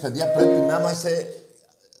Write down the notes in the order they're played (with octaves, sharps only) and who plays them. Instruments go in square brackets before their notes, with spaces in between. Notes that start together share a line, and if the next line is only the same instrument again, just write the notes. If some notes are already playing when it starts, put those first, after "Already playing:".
[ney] D#5
[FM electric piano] C#4 F4 A#4